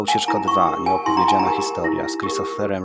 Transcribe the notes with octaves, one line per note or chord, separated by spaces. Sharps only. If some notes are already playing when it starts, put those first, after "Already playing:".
Already playing: G4 A#4
G#5
E4 A#5
C#6
G4 A#4
G#5
E4 C6
A#5
G#5
A#5
G4 A#4
E4
G4 A#4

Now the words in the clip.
Ucieczka 2, nieopowiedziana historia z Christopherem